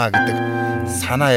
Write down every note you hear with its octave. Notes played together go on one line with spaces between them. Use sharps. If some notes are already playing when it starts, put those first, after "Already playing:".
A#2 B3 C4 G5 G6 G#6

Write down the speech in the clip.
а гэдэг санаа